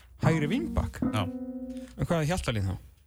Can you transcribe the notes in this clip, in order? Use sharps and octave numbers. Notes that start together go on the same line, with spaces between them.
E1 C#3 E3
F#3 A#3
B3 C4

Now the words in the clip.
hægri Vingbakk Já, En hvað er hjaltalín þá?